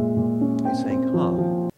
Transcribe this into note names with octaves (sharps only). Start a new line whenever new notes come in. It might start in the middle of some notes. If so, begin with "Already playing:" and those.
Already playing: A#2 G#3 E5
A#2
C#4
C4 G5
C4
F3
F3